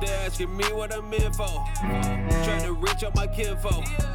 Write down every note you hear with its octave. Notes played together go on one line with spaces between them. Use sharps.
G2 B2
E3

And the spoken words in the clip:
They asking me what I'm in for. Trying to reach out my kinfo.